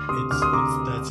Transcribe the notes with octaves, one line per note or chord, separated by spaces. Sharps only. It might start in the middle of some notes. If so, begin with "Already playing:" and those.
Already playing: D2 D6 F6
C3 C6 D#6
D2 D6 F6
C6 D#6
C3 A#5 D6